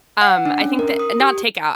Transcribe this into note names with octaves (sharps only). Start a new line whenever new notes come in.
F#5
D4
C#4
A#4
D#6
G4